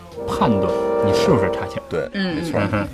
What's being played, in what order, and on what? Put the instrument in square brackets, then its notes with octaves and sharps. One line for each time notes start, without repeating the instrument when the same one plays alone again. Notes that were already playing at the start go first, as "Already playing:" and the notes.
[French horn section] A2 G3 C4 A#4 D5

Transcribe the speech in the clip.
判断。你是不是岔气儿？对，嗯，没错，